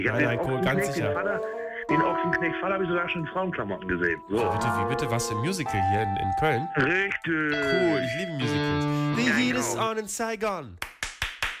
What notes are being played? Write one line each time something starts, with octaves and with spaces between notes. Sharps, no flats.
G2
E3
G4
C#3
D3
G2
A3
A#3
E4 F#4
E3 F#3 A3 G#5
A#3 F4 B4
C5
E5 G5 A5
E5
D3
A#2